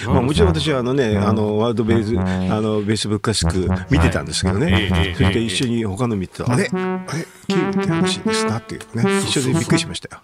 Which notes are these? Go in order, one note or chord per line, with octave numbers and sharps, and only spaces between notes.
F#2
E2
G2
G2
F#2
E2
F#2
E2
F#2
F#2
F#2
E2
F#2
B2
F#3
G3
F#3
G3
G3
E3
F#3
A3
G3
E3
E3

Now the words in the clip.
まあもちろん私はあのねあのワールドベースあのベースブッククラシック見てたんですけどね。はい、そして一緒に他の見てたら、あれ？あれキーウっていう話ですなっていうね、一緒にびっくりしましたよ。